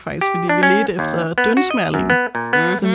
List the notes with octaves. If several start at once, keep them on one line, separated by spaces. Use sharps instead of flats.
G4
D4
C#4
D#2
B3
F#4
D#5
F#2
B3
A#2
B3